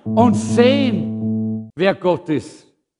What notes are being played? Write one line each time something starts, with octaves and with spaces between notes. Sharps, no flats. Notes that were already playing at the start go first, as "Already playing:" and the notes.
A2
G#2
A2
A2
A2